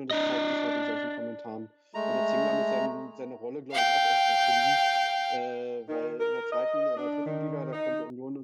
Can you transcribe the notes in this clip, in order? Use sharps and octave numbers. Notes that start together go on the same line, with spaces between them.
D4 D#5
G#3 A3 A#5
F5 G5
D#3
A#4
D#5
D4
D#3
D#4